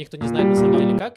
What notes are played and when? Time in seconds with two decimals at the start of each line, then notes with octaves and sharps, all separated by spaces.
0.21 A#2
0.39 G3
0.57 A#2
0.74 G3